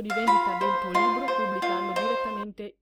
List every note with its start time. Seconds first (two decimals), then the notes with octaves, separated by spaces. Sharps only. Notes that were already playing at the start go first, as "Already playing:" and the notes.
0.10 F5
0.27 F4 B5
0.61 C5
0.94 F4 C6
1.28 C5
1.62 F4
1.96 C5